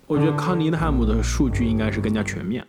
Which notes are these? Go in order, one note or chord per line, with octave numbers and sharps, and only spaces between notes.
D3
A#1
G1